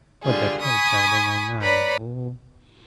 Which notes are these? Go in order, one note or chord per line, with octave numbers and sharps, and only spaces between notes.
D3 G3 F4 G#4
G#5 B5 C#6 D#6
B4 C#5 D5 A#5 B5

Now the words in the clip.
ก็จะเข้าใจได้ง่ายๆแบบโอ้